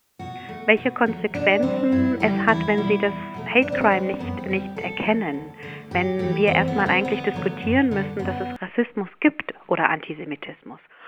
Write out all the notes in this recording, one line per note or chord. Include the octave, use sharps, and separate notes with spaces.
B2 F#4
A3
B2
F#3 A3
B2 D4
G3 C4
G2 E4
D3 G3 G4
E2 E4
B2 G3
E2
B2 F#3 A3
B2 D4
C4
D4
G3 C4
F#2 B3
C4
D3 G3
G4
B2 A4
F#3 A3
D2
D3 A3
G2 G4
E3 A3 G4
E2 C4
B3
D3 G3
C4
D2 B3
D3 F#3 A3
F#2
D3 G3
F#2 B3